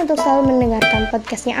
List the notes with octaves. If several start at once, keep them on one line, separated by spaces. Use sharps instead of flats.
E5 B5
E5 G5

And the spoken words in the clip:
untuk selalu mendengarkan podcastnya